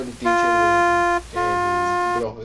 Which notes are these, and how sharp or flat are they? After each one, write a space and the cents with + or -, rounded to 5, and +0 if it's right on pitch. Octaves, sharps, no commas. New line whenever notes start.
F4 -5
F4 +25